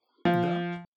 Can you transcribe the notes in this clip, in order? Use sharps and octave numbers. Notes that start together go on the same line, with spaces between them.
F3